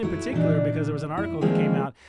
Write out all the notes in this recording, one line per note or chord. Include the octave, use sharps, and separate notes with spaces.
F#3 A3 E4
A#2 E3 D4 D#4
E4
D#3 F3 G#3 A#3 C4 D4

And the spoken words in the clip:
in particular, because there was an article that came out